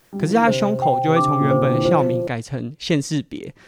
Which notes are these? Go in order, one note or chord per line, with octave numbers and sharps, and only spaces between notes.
G3
F3
E3
D3
C3 C5
G5
C3
D3 D6
A#2
C3 C5
D3
E3
F3 C5